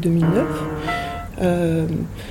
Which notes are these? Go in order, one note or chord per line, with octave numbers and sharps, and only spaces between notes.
F#2 D3 D#3
F5 E6 B6